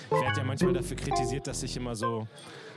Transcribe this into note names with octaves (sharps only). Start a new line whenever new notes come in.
D#3 A4 C5 B5
G#2 G#5 C#6 F#6
G1 F3 F#3
F4 G4
E1
C5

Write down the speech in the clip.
Werde ja manchmal dafür kritisiert, dass ich immer so